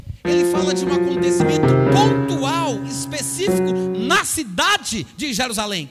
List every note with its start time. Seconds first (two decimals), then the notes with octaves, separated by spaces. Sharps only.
0.25 F3
0.55 F#3
0.87 F3
1.17 F3
1.40 D#3
1.63 C3
1.86 C#3
3.47 F#3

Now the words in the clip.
Ele fala de um acontecimento pontual, específico, na cidade de Jerusalém.